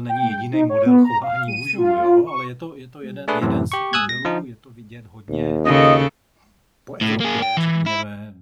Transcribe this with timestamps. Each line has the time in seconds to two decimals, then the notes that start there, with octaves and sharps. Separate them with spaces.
0.09 G5
0.53 D#4
0.69 C#5
0.86 B3
1.04 A#5
1.23 F5
1.48 D#7
1.78 F4
2.27 C#6
3.28 A3 D4 G#4 B4
3.41 F#2 A2 C3 E3
3.72 G4 C#6
3.93 G#5 D#6 E6 F#6 G#6
4.09 A#6
4.25 F3 D#4
5.29 D#2
5.66 C#3 F4 A4 D#5
7.01 A2
7.20 A#3 G#4
7.42 G5
7.57 E3
7.86 E4